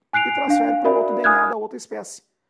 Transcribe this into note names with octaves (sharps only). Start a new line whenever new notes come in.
G#5 F#6 C7 D7 F7
D4 F5
F#4 A#4 D5 E5 B5
G#5 D#6 F6 F#6 G#6